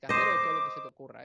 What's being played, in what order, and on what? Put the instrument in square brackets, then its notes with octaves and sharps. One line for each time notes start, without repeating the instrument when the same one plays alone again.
[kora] C5 D#5 [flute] D6